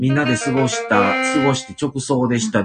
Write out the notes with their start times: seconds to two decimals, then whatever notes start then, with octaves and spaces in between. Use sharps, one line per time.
0.09 D#4
0.25 D#4
0.41 A#3
0.56 A3
0.72 A#3
0.93 B3
1.03 C4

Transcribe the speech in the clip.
みんなで過ごした、過ごして直送でした。